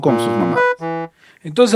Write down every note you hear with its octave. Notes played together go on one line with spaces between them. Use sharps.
A#2
B4
E3